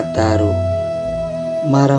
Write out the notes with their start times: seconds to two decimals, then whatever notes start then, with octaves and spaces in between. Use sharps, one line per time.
0.17 F#2
1.05 A1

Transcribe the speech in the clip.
તારું. મારા